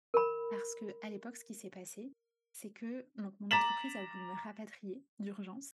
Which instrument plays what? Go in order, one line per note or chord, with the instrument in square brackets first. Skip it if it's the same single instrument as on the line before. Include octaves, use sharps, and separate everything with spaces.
[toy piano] A#4 B5
[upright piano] A#5 D6 A6 B6 E7 F#7